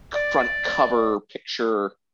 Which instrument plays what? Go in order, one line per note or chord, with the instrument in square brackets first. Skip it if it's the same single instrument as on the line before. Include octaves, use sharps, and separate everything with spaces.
[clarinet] D5